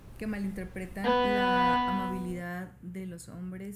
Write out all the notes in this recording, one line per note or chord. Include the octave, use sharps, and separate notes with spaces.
B3 B4